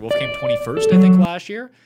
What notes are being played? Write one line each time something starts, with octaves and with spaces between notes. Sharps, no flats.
D5
A4
F#3